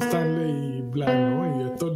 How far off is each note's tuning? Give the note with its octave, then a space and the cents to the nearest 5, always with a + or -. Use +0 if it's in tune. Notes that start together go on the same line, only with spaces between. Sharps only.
B3 -45
B3 +45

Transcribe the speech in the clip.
Stanley y bla, ¿no? Y a todos